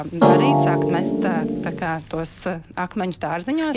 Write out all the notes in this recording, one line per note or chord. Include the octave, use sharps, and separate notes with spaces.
D3 F3 G3 A3 A#3 C#4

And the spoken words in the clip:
arī sākt mest tā, tā tos akmeņus dārziņos.